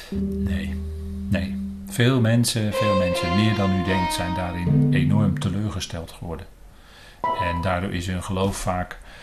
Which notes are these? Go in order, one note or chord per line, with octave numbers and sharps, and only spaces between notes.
D#2 G3
C5
F4
F4
D#4
D3 G#3 A#3 B3
B5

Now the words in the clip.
Nee, nee. Veel mensen, veel mensen, meer dan u denkt, zijn daarin enorm teleurgesteld geworden. En daardoor is hun geloof vaak